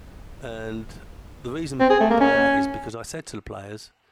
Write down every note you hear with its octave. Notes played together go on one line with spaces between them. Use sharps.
C4
G#4
A3
A#3
C#4